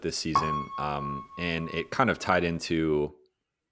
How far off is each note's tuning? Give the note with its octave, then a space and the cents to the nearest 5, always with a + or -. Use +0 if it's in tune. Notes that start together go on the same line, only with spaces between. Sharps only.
C#6 -25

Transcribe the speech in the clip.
this season, um, and it kind of tied into